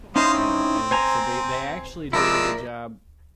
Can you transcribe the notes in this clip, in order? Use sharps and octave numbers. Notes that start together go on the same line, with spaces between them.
C#4 D#4 E4 C5 D#5 F5
C4
C5 G#5 A#5
F3 G#3 E4 A#4 D5 E6